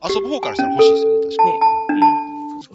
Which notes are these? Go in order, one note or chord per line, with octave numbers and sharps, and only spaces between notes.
G4
G#5
C#4
A4
A5
A5
D4
A5